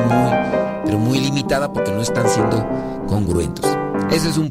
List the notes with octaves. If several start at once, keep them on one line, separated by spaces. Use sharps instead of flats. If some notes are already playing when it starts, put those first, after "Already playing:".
Already playing: C2 B2 C5 D#5
F5 G#5
C2
D#5 G5
G3 C5 D#5
D#3
G3
G3
G3 B4 D5
G3 B4
C5
G4 B4
C2 F4 G#4
C3
G2
F3
D3 G4 B4
G2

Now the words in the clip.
muy, pero muy limitada porque no están siendo congruentes. Ese es un